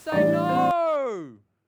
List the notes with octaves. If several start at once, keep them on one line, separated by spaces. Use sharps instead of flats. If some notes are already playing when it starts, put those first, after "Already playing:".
A2 E3 G3 D4 D5
C4 C5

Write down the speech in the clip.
saying, No,